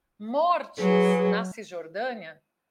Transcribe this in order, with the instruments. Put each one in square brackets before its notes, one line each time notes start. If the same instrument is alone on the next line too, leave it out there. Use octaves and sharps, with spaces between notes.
[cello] F#3 [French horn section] G#4 B4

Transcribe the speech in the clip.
mortes na Cisjordânia